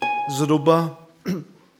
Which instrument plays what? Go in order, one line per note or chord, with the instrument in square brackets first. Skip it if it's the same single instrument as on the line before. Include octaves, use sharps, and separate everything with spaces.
[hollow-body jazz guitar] G#5